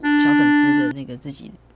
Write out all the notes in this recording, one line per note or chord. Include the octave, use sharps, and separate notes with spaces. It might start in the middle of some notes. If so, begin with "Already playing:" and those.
D4